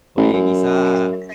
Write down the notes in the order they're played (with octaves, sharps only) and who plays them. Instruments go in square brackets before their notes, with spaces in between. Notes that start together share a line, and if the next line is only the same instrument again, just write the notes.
[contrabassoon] A1
F#2